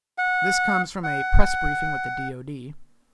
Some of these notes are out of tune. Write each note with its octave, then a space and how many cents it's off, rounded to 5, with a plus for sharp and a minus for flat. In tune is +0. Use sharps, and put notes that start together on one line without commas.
F#5 -20
F#5 +10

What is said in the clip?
This comes from a press briefing with the DoD,